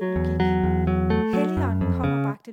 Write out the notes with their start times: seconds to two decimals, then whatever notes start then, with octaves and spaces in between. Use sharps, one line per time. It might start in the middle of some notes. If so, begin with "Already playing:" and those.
Already playing: F#3
0.16 E2
0.40 F#3
0.63 E2
0.87 F#3
1.10 A3
1.33 F#3
1.57 F#2
1.81 F2
2.04 C#3